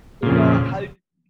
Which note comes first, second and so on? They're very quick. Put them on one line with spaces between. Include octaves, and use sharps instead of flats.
A#2 C#3 F2